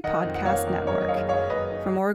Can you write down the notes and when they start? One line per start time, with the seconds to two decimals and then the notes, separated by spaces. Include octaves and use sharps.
0.04 D#3 D#5 F#5
0.24 F2
0.35 F#5
0.45 A#3 C#5 F5
0.67 D#3
0.87 F#2 A#4 C#5
1.01 D#5
1.08 F#1 C#5 F5
1.29 F#1 C#5 F5
1.50 F#1 B4 D#5
1.71 D#4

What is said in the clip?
Podcast Network. For more